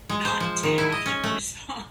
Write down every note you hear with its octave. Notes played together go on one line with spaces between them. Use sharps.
G#3
C5
F3
D#3
E4
D#5
C#4
A3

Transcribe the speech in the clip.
not to have to respond.